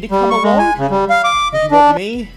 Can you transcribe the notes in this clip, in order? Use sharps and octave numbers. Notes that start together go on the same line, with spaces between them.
G3
C#6
G#3
G#5
C#3
G3
F5
D6
D#5
D4